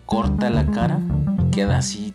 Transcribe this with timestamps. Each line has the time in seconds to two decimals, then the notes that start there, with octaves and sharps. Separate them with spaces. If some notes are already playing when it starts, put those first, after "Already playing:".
0.12 G#3
0.24 D2 D3 G3
0.38 G#3
0.53 D2 D3 A#3
0.68 G#3
0.81 D2 D3 F3
1.10 D2 D3
1.27 G3
1.38 F2 C3 F3
1.53 G3
1.67 F2 C3